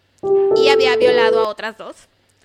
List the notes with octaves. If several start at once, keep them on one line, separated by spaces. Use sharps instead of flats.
G4
A4
B4
A4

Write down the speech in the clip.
y había violado a otras dos.